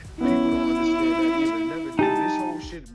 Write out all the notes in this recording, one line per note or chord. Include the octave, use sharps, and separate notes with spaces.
B3 C#4 E4
G3 D#4 G4 G#5 A5